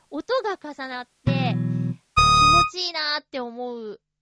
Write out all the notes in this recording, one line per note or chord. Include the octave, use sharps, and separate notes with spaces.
B2 E3 F#3
D1 D#6